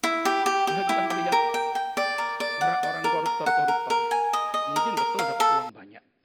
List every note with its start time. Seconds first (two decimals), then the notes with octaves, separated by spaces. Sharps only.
0.04 E4
0.25 G4
0.46 G4
0.67 G4
0.89 E4
1.10 G4
1.32 A#4
1.54 G5
1.75 G5
1.97 D5
2.18 A#4
2.40 D5
2.61 F#5
2.83 D5
3.04 A#4
3.26 A#4
3.46 F#5
3.68 A#4
3.90 A#4
4.11 G#5
4.33 D#5
4.54 D#5
4.76 A#4
4.97 A#4
5.19 F5
5.40 A4